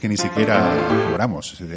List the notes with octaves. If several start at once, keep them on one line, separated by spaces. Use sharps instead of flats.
F3 F4
A3 D4
A2 C4
D4
A3
F4
A2 G4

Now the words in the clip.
que ni siquiera cobramos.